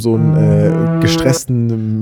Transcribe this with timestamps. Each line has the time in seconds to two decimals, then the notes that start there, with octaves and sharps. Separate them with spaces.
0.12 D#3
0.67 E3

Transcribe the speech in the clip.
so einen äh, gestressten